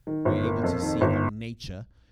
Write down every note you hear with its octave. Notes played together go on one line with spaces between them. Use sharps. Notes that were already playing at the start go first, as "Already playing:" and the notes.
D#3
G1
A#3
F2
D#3
G1